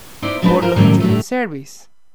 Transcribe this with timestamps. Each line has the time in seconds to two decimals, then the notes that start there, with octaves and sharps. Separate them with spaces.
0.22 B3 D#4 E4 C5 D5
0.42 F3 G#3 D4 D#4 B4 C5
0.62 F4 A#4 C5
0.76 F#2 A2 C3 D#3 F#3 G3
1.00 A2 D3 A3